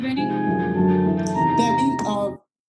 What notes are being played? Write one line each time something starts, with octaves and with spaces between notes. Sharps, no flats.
C3 F3 G#3 C4 D#4 G#5
F#2 D3 F3 G#3
F#2 D3 F#3 A5
A2 E3 A3
E2 C3 D#3 A#5